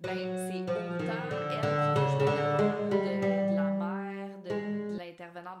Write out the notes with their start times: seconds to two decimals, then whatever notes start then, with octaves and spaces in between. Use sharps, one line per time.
0.04 F#3
0.67 F3
0.99 D#3
1.31 D3
1.63 D3
1.96 C#3
2.20 C#3
2.27 D3
2.59 G#3
2.91 G3
3.22 G3
4.50 G#3